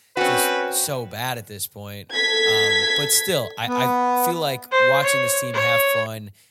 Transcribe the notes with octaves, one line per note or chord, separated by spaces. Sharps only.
C4 C#4 F#4 B4
A4 G#6 B6
B3
C5
C#5
C#5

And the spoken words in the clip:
just so bad at this point. Um, but still, I, I feel like watching this team have fun,